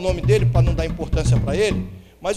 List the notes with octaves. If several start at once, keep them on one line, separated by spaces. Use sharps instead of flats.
C#3
B2
A#2
B2
C#3
D#3
E3
D#3
C#3
B2
G#2
F#2
F#2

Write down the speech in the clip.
nome dele para não dar importância para ele, mas